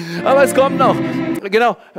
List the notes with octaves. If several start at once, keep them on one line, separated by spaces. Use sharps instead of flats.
A2 F3 D4 F4
D2 C3 F3 C4 E4